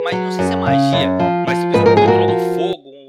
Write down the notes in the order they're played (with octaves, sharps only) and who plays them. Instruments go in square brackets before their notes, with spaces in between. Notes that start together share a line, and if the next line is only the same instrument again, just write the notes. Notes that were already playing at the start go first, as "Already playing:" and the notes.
Already playing: [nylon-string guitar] G#4 B4
F#3
F#2
C#3
F#2
F3
F3
G#2 B4
A#4
F3 G#4
F#4 A#4
F3